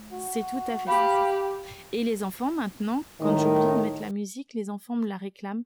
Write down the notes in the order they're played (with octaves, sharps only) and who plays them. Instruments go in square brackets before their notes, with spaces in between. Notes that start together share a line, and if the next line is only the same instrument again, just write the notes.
[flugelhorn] F#4
[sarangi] G4 [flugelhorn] F5 [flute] B5
[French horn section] A2 D#3